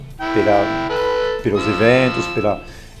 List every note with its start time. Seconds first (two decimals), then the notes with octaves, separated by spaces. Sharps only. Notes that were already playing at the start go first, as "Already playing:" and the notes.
0.20 E4 G5
0.89 A4 B4
1.56 F3 E6